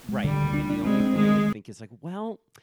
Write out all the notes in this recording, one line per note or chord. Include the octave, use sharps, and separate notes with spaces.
G#3
D3 G3
D2
D4
D4
G#3 C4
C4
D#3 G#3